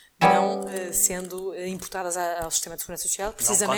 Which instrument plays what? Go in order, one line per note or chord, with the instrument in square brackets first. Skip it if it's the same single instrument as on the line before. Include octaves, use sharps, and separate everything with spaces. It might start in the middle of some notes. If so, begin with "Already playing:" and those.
[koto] G3 B3 C#4 E5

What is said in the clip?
não eh, sendo importadas ao sistema de segurança social, precisamente.